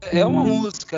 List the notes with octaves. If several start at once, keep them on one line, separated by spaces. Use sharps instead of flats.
F3
C3
A3